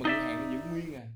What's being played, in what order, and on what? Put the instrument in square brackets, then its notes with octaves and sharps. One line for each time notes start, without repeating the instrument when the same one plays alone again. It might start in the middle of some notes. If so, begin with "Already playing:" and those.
[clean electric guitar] D#4 D5 E5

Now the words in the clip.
mà ngân hàng nó giữ nguyên à